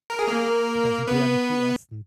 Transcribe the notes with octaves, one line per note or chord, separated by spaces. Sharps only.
A#4
G#4
A#3 A#4
B3 B4